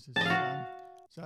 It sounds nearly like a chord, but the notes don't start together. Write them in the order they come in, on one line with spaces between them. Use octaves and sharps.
A5 D#5 F5 F#4